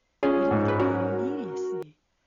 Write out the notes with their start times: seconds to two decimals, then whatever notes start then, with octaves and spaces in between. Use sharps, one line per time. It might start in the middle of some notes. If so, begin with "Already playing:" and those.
0.23 C#4 F4 G#4
0.51 G#2
0.68 B4
0.79 C#4 F#4 A#4